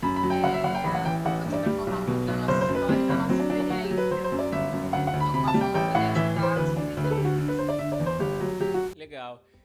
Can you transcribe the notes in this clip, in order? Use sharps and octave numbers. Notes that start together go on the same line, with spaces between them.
F#2 B5
B5
F#3
G5
F#1 F#5
E5
F#1 F#5
G5
A1 B5
F#5
E3 G5
A1 F#5
G2
D5
G3
B1
B2
B1
F#1 C5
C5
F#2
B4
G3 C4
F#1
F#3 C4
D4
F#3 D4
D4
F#3 F#4
G4
F#3
B4
F#3 C5
C5
F#2
D5
G1 E5
F#2
D2 F#5
F#5
D2
B5
C3 B5
A5
G3
G5
A1 G5
A2 F#5
E3 E5
E3
C5
D2 B4
D3 D4
D2
B4
A4
D3 G4
F#4
D3
B4
D3 C5
D5
D3 E5
D5
E2
C5
G1 G4
F#3
F#3 G4
F#4